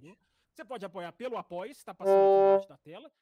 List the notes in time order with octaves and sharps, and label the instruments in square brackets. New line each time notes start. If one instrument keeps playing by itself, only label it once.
[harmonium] G3